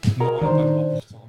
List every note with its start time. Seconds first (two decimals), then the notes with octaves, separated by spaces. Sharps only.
0.20 G#4 A#4 A#5
0.42 D#3 D4 C5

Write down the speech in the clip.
Non, elle n'a pas le droit pourtant.